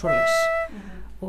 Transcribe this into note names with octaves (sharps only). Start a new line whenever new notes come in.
E5